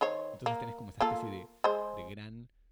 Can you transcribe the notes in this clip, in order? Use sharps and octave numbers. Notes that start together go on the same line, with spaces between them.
D#3 C5 C#5
A#3
A#3 F4 A4
G#3 C5